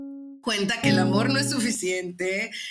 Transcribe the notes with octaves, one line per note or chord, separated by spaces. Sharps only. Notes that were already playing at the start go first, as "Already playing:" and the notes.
Already playing: C#4
B2 G#3 B3 C#4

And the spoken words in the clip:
cuenta que el amor no es suficiente,